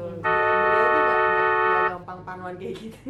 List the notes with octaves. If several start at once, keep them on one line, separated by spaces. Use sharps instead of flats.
F#4 A4 D#5